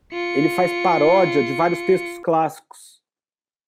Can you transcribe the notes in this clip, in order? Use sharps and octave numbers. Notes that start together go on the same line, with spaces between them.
F4 C#7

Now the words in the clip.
ele faz paródia de vários textos clássicos.